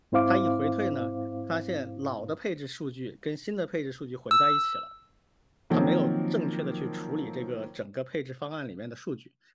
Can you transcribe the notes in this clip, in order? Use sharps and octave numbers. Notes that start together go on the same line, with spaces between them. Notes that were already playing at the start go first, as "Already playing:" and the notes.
G#2 C4 E4 C5 F5 D6
E6
D#3 F3 F#3 A#3 C4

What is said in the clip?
它一回退呢。发现老的配置数据跟新的配置数据混在一起了，它没有正确的去处理这个整个配置方案里面的数据，